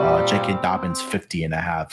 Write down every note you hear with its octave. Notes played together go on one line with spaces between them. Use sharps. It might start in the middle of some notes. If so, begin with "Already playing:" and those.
Already playing: A#2 G3 C4